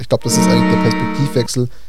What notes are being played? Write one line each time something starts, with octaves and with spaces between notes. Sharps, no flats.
F#3 A3 D#4 A#4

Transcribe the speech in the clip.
Ich glaube, das ist eigentlich der Perspektivwechsel,